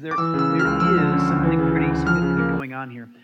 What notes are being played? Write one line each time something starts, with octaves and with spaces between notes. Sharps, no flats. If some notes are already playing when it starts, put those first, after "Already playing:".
D6
E3 E6
C#3
E6
A#3
F6
C#2
F3 E6
D3
C#4
D2
E3
C#3
D2
D2
F3 F6
C#3
A#3